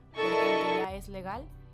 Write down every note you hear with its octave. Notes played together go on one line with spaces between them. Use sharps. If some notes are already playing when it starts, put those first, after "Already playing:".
D4 E4 A4 A#4 D#5 C#6